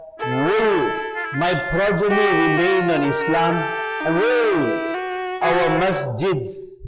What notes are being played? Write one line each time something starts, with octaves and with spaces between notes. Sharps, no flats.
E4 A4
F4
E4
F4
E4
F4
E4
F4
F#4 G4
F4
G4 A#4
F#4
E4
G4 A4
D#4
E4
F#4
F#4 G#4
E4
E4
F4
E4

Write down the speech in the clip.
Will my progeny remain on Islam? And will our masjids